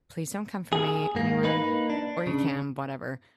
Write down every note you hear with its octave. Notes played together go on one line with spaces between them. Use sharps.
G#4
G#2 A#3
A#3 D#4 B4
D4
C#3